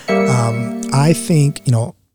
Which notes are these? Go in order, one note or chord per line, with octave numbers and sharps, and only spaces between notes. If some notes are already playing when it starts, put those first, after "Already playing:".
G3 A#3 E5 C#7